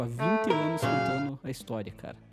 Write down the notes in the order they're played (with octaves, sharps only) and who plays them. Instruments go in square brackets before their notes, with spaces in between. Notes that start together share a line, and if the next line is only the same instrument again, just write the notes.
[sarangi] A3
[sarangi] E4 [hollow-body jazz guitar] A#4
[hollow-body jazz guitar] A#2 C#3 F#3 [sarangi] F5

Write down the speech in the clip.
há 20 anos contando a história, cara.